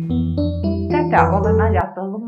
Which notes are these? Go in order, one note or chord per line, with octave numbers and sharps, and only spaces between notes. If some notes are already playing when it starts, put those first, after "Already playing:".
Already playing: E3
F2 B3
F2 D4
G3 E4
E3 F4
F2 B4
F2 A4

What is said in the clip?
Tätä olen ajatellut